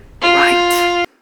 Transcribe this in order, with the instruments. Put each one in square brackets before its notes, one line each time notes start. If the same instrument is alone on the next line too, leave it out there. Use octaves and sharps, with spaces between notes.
[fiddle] F4